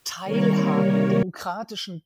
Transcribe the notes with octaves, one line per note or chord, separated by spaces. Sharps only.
C3 D#3 G3 A#3 A#4 C#5